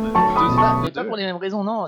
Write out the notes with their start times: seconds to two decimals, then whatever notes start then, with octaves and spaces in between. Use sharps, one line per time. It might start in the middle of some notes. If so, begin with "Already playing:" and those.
Already playing: A3
0.15 F#3 A5 C#6
0.36 B5 D#6
0.47 B2
0.58 A5 C#6